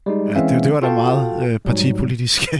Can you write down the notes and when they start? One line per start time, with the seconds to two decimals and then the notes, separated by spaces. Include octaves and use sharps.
0.06 G3 G#3 D#4
0.35 E3 G#3 C4 C#4 E5 F5
0.82 F4 F#4 A4 F5 G5 A5
1.65 G#2 F#3 G3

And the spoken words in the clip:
Ja, det, det var da meget øh, partipolitisk